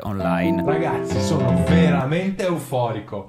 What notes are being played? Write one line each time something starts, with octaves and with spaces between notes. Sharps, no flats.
F2 E5
E4
G4
G4
F2
G2 C5
G2 E5
F2
E2
F2 C5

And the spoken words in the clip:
online. Ragazzi, sono veramente euforico.